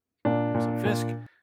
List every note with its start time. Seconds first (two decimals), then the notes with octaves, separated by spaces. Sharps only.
0.25 A#2 D4
0.54 A#2
0.85 A#2